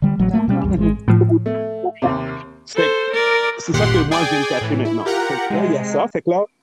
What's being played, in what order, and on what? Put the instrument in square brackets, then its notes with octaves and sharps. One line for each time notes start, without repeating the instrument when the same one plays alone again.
[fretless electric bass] D3 G3
A1 F#3
A3 A#3
B2 G3 B3 C#4
A#1 E2 G3
G#1 C3 G#3
[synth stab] A2 F3
[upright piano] A3
D#2 C3
[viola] A4 C5
A#4 D5
[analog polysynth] G1 D#2 A#2 G4 F#5 C6
G#4 D5 G5 G#5
A2 E3
E4
F4 G4 A#4 F#5 A#5
C3 G#3